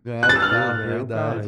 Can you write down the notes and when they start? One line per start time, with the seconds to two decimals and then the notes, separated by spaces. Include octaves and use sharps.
0.23 F#6
0.29 A6
0.36 E6
0.42 F6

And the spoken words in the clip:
Ganharam o carro, Ganharam o carro, verdade.